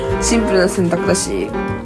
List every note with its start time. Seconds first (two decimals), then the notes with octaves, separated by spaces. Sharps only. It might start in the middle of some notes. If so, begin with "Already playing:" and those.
Already playing: B3 E4 G4 A#4
0.11 G3
0.39 G#3
0.96 D#3 G3 G#3 C#4
1.53 G3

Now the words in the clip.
シンプルな選択だし、